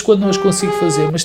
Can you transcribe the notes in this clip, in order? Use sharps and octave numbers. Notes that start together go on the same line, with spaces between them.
G4
G#4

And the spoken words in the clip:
quando não as consigo fazer, mas